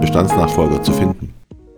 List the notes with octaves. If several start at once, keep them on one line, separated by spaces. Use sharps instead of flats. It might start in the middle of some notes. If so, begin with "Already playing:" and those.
Already playing: G#2 D#3 A#3
G#4 G#5
C#3 G#3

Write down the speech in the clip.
Bestandsnachfolger zu finden?